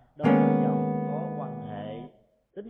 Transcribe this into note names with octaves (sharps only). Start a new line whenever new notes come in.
D#3 G#3 A#3 B3 C#4